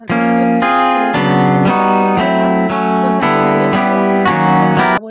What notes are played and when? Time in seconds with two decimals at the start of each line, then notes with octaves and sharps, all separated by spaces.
0.10 F3 A#3 C#4
0.62 C4 F4 G#4
1.14 C#3 F#3 B3 D4
1.65 G3 B3 D#4 F#4
2.17 F#3 A3 C4 E4
2.70 F#3 A3 C#4
3.22 D3 G3 B3 E4 A4
3.73 G3 B3 E4 G4
4.25 D#3 F#3 A#3 C#4 F#4
4.77 F#3 B3 E4 G4 A#4